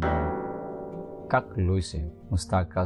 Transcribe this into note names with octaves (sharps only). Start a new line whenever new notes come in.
A1 D2 F#3 G3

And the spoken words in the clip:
কাক লৈছে? মুস্তাক